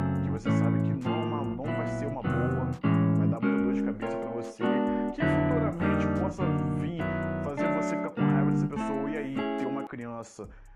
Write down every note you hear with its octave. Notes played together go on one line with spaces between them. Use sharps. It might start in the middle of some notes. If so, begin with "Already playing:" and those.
Already playing: F#2 C#3 F#3 A3 C4
A2 E3 A3 C#4
A2 F3 A#3
A#2 F#3 B3 E4
F2 C3 D#3 F#3 B3
A2 E3 G#3 C#4
G#3 C#4 F#4 A#4
A3 C4 F4 A#4 C#5
G#3 B3 D4 F#4 A#4
F2 D3 F#3 B3 E4
F2 D3 G3 A#3 D#4
F#2 D3 F#3 A#3 D#4
F#2 D#3 F#3 B3 E4
F#3 A3 D4
D3 G3 A#3
A3 C4 E4
A3 C#4 E4 G#4